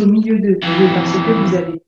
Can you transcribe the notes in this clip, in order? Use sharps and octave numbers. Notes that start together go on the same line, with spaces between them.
F2 E3